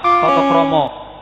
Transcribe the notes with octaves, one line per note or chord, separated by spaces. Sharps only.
F4 D6
C#4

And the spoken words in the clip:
tata krama.